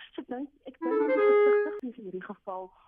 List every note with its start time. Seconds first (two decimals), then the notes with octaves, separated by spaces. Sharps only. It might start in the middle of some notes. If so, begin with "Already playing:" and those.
0.82 E4
0.91 A4
0.99 D4
1.08 C5
1.17 G#4